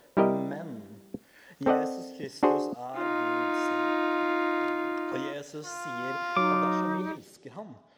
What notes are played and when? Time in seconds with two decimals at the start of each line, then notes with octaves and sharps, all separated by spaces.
0.17 G3 E4 G4 A#4 D#5
1.66 C4 A4 D5 D#5 F#5
2.43 D4 F#4 G#4 C5
2.95 D#4 F4
5.64 F4
6.37 F#3 D#4 D6